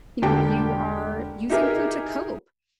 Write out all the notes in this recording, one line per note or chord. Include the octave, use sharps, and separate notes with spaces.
E1 D3 A#3 G4 G5 A5
D#4 E4 G4 G#4 A#4 E5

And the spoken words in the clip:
you know, you are using food to cope.